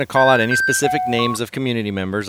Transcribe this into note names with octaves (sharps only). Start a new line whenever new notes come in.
G6
G6
F#5
C#6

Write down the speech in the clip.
to call out any specific names of community members.